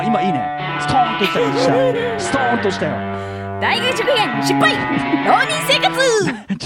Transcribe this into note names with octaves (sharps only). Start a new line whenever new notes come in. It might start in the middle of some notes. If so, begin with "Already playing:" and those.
Already playing: D3
F#3
E3
D3
E3
C#3
G2
A#2
G2
A#2
E3
D3
D3
C#3
B2
C#3
D3
D3
E3